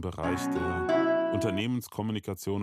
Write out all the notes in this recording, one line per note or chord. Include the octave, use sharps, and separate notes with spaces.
B2 F#3 C#4
F#4
E4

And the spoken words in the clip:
Bereich der Unternehmenskommunikation.